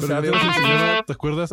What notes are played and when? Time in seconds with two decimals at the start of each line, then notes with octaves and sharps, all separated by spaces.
0.34 A3
0.41 D#4
0.49 F4
0.57 B4
0.65 A3